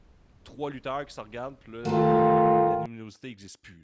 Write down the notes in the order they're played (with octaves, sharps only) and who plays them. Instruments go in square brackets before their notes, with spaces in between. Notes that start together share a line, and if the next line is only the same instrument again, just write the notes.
[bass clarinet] D#3 [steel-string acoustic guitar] E3 G3 A3 [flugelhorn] F4